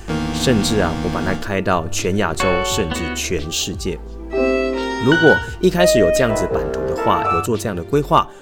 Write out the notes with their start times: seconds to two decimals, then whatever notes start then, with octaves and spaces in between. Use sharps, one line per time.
0.08 E2 D#3 A#3
2.40 F#4 A4 C#5
2.91 B3 F#4
4.33 C4 G4 E5
4.75 A#4
5.12 F#6
5.79 D#5
6.29 C#2 D#3 B4 E5
6.50 C2
6.98 A#3 E4 A4 A#4
7.25 G#4 F#5 G#5 D6 E6